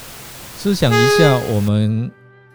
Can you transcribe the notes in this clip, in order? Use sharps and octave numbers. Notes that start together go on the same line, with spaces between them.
G#4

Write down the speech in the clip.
思想一下，我们。